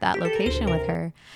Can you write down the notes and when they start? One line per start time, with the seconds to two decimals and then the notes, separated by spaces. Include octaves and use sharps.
0.14 G4
0.25 A4
0.35 A#4
0.46 D2 C5
0.67 C3 A#4